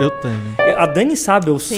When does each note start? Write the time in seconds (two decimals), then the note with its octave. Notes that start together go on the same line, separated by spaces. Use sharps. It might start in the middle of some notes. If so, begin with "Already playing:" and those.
Already playing: C#5
0.59 D5
0.70 D5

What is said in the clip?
Eu tenho. A Dani sabe, eu Sim.